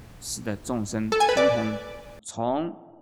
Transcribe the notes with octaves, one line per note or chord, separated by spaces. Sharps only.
A4
G#5
B4
D5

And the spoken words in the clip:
使得众生通通从